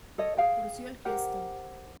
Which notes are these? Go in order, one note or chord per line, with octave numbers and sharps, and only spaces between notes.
A4 C#5 D#5
G#4 F5 G5
G4 A#4 C5 F#5